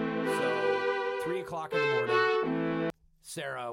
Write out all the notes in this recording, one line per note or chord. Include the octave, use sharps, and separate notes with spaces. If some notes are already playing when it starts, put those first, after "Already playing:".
Already playing: E3 A3 C4
G4 B4
A4 C5
F#4 A4
E3 A3 C4